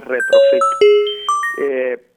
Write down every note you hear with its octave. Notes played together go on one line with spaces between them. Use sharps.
G6
C#5
E6
G#4
G7
D6
A#6